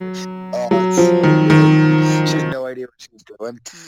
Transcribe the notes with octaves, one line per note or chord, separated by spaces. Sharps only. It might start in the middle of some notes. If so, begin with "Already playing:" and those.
Already playing: F#3
F#3
F3
D#3
D#3